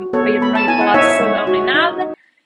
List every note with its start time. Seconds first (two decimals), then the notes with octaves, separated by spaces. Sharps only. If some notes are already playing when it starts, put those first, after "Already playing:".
Already playing: F#4
0.13 B3 A4 C#5
0.40 B3 B5
0.55 A5
0.68 E4 G#5
0.81 F#5
0.94 D#4 C#5 E5
1.20 G#3
1.47 F#4
1.74 D#4